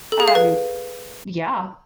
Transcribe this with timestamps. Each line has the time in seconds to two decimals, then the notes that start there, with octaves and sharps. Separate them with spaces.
0.12 A4
0.20 G#4
0.28 F5
0.35 B4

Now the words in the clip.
Um, yeah.